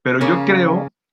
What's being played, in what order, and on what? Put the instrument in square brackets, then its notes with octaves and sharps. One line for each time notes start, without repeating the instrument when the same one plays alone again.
[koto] C#3 A#3 C#4